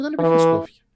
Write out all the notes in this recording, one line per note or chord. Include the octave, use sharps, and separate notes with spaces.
E3